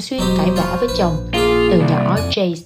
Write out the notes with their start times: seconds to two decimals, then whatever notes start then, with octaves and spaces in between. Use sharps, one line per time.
0.19 E1 F#3 D#4 G4 C5
0.56 F4 C#5
0.88 A#1 B4
1.34 A#3 F4 G#4 G5
1.80 C2 D5
2.17 F2 F#5 G#5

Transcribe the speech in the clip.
xuyên cãi vã với chồng. Từ nhỏ, Chase